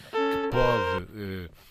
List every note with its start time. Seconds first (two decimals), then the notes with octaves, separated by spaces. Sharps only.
0.13 C#4 A4
0.52 A#4 C5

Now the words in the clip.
que pode eh,